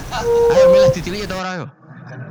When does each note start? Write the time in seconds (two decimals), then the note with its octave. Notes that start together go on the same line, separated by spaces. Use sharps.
0.22 A#4
0.55 C5